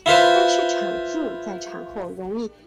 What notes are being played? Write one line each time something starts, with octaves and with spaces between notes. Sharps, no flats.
E4 F4 B4 C5